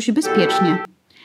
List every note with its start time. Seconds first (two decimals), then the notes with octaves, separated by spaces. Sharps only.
0.23 E2 B2 F#3 G4 A4
0.47 G4 A4